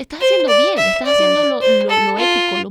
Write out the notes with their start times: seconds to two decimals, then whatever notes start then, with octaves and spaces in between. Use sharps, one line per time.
0.21 C5
0.49 D5
0.77 E5
1.06 D5
1.62 C5
1.90 A4
2.18 F4